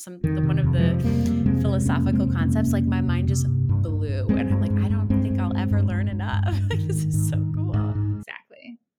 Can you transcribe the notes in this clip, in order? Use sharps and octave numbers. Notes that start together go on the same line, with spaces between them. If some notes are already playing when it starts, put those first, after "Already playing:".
F2 D#3
C3
F2
F3 G#3
C3
F2 G3 A#3
C3
F2 G#3 C4
C3
F2 A#3 C#4
C3
G#3 C4
F2
A#3 C#4
C3
F2
C3
F2
C3
G2
G2
G2
G2
G2 G#3 C4
G2
G2
G2
G2 G#3 C4
G2
G2
G2
G2
G2
G2
G2
G#2 D#3
G#2
G#2
G#2
G#2
G#2
G#2